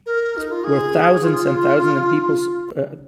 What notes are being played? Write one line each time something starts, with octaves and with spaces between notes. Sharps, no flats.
A#4
D#4
F4
G#4
F4